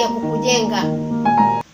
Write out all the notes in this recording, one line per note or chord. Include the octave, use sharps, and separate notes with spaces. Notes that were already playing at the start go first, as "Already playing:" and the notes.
Already playing: A#5
A#3
D#3
D#3
A#3
A#3
D#3
D#3
A#3
A#2 G#5
A#2 A#5